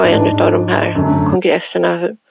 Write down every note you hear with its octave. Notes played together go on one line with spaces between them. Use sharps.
G#2 G#3 D4
F#2 D3 A3